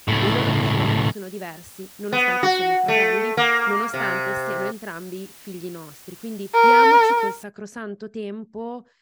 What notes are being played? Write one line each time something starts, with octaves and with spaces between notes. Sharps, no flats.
C#2 A2
B3
F#4
A3
A#3
C3
A#4